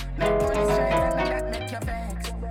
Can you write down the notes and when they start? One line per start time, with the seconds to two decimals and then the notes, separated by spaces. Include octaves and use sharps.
0.21 E3 G#3 G4 F5
0.52 G#3 A3 C#4
0.68 E3 F#3 B3 E4
0.91 E3 F3 E4 B4 D#5
1.18 D#4 F#4
1.61 G5